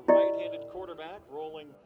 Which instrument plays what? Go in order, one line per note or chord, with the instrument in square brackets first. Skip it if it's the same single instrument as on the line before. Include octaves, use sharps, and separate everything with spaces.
[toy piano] E4 G4 D5 D#5